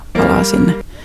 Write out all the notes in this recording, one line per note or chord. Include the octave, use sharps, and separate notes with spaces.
G3 A#3